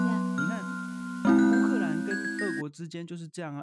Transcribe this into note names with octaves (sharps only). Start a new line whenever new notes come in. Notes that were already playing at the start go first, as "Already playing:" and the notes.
Already playing: F#3 B3 C6 F#6
F6
G#3 C4 E4 F6
F#6
G6
G#6
G#6
A#6